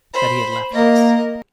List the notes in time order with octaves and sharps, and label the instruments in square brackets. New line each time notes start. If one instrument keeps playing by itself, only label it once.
[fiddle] C5 B5
[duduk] A#3 [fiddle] A#4 D#5